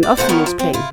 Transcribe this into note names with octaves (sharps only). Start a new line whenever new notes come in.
D5
E2 D3 A3 C5 F#5
D3 D#3 B3 E4 A#4 C#5
F3
C4
E4 F4